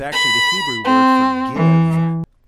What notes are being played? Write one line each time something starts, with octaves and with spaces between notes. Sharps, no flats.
B5
C4
E3